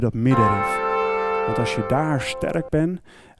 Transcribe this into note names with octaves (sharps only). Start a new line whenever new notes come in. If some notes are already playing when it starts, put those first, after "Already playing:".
G3 C4 F4 A4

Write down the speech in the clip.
dat middenrif. Want als je daar sterk bent,